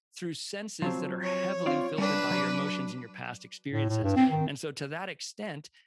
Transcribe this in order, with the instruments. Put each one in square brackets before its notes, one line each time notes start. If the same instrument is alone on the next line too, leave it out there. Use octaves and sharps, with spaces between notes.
[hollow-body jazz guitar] F3 F#3 C4
[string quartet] C#5
[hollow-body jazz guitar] C4 F4 D5
[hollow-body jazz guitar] G3 [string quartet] D4 B4
[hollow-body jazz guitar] F#3
[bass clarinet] A2
A2
G2
C4
D#3